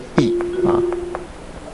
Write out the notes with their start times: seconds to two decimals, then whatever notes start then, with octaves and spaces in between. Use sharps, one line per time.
0.16 F4
0.53 F#4
0.59 F4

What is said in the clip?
意啊。